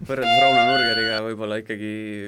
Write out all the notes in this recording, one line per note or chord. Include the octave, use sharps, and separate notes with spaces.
F5
F#6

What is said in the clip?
võrreldes Rauno Nurgeriga võib-olla ikkagi